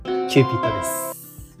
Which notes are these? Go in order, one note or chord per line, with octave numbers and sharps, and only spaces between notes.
C4 F#4
F5 C6
E4 C5